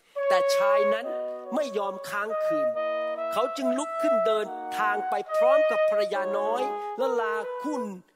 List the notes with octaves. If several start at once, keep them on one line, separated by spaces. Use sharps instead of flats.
C#5
B3 F#4 D#5
C#5
D#5
A#3 E4 D#5
E5
E5
A#3 D#4 F#4 F#5
D#5
G#3 D#4 F#4 C#5
G#4
A#4
B4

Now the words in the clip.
แต่ชายนั้นไม่ยอมค้างคืนเขาจึงลุกขึ้นเดินทางไปพร้อมกับภรรยาน้อยและลาคุณ